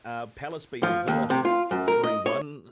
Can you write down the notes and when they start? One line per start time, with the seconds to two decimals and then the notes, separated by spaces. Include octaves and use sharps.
0.83 F3
1.08 D#2
1.30 C3
1.45 F4
1.71 F#2
1.88 A#4
2.04 D#5
2.26 C#5